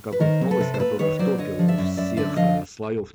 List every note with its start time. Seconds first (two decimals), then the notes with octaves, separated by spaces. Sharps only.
0.12 B4
0.20 D#3 A#4 C5
0.41 F#3
0.51 A4 B4
0.61 C3
0.74 C5
0.80 A#3 A4 B4
0.99 D#3 B4 C#5
1.19 F#3 C5 D5
1.38 D3 C#5 D#5
1.59 F3
1.68 D5 E5
1.78 F#2
1.97 F#2 D5 E5
2.17 D3 D5 E5
2.36 F3 D#5 F5